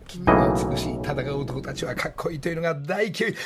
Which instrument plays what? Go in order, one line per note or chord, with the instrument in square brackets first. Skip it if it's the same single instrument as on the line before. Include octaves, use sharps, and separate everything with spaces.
[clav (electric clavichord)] B1 A2 C#3 E3 A#3 D#5